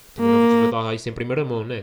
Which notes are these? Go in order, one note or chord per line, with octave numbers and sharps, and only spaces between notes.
A#3